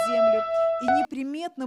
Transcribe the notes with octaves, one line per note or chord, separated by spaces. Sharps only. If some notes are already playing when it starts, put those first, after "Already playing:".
Already playing: E5
F#5